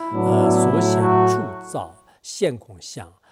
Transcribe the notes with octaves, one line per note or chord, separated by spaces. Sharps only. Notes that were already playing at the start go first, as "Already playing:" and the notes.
Already playing: E4
A2 F#3 B3 D4
E4
A2 F#3 A3
F#4